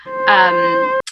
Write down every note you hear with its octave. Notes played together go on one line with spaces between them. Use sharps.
C5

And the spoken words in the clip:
Um,